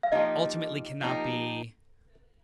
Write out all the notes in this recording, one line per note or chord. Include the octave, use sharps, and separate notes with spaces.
F5
F3 A#3 D#4 G4 D#5
F3 A#3 D#4 G4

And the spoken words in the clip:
ultimately cannot be